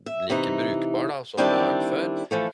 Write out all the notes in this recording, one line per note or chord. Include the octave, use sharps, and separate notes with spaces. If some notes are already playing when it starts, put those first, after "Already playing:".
E5
C3 E3 D#4
D#3 G3 C4 D4 E4 A5
E3 F3 A3